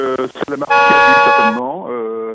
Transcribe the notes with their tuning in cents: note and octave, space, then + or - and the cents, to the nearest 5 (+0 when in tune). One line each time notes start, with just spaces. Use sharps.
A#4 +40 C#5 +25 G#5 +30